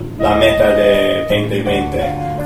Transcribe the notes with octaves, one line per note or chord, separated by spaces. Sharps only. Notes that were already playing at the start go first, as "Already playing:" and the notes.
D#5